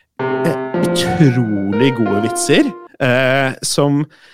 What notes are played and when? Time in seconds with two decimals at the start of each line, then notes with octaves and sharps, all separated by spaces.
0.19 C3
0.74 F3
1.06 F#5
1.72 A#4
2.06 F4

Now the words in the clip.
eh, utrolig gode vitser eh, som